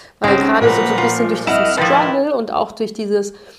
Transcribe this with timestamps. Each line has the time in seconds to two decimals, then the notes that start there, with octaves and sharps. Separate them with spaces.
0.24 B1 C#3 G#3 C4 C#4
0.61 A#2 F3 F#4 B4 A#5
0.98 F4
1.47 C2 E4 D#5 F#5 F6 E7
1.77 A2 D#3 F3 E4 F4 G4 B4 A6